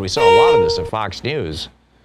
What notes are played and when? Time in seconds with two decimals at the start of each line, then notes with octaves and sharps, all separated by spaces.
0.17 A#4